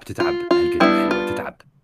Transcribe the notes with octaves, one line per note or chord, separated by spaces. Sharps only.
F4
F4
G3 B3 D4 E4
F4